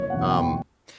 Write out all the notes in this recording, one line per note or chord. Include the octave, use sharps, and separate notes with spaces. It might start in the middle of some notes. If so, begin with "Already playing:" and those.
Already playing: F#1 C#5
E2 B2 F#3 F#5
F#1 G5